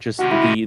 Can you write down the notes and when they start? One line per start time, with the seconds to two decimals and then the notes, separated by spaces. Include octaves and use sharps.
0.19 C3 D#3 G#3 C#4 F#4
0.31 E4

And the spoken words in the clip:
just the